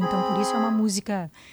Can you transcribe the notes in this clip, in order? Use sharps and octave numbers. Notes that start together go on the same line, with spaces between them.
C4 G#4 B5